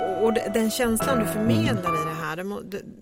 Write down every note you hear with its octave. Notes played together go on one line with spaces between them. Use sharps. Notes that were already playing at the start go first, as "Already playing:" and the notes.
Already playing: G#2 F#3 E5 F#5
F#2 E3 E6
D6